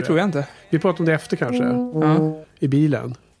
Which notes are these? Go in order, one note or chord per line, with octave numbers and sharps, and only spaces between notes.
B3
D#3